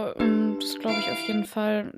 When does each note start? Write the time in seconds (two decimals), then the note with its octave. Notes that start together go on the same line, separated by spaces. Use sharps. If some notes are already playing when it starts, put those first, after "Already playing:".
0.20 D4 G4 A4 B4
0.87 E3 E4 F4 F5 D7